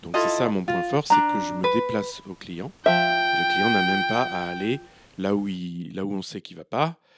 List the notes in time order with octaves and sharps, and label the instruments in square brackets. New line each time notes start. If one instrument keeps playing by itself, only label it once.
[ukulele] E4 F4 A4 D#5
F4
D4 A#5
B4
[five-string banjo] F3 E5 [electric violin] G5